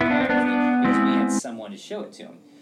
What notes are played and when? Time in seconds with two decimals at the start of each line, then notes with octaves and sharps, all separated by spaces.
0.01 B3 E4
0.11 D4
0.20 C4
0.29 B3 D4
0.42 B3
0.84 G#3 C4 E4